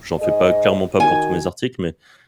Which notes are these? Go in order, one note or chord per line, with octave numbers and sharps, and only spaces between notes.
G#2 G#4 D#5
D#3 F#4 G#5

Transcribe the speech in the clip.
J'en fais pas clairement pas pour tous mes articles, mais